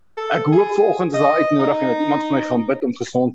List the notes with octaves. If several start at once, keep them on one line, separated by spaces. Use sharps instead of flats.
A4
G#4
D#5
D#4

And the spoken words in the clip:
Ek hoop vir oggend is daar uitnodiging dat iemand vir my gaan bid om gesond